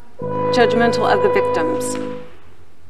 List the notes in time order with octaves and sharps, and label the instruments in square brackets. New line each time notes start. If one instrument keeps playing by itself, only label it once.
[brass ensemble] G#1 B4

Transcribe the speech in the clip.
judgmental of the victims.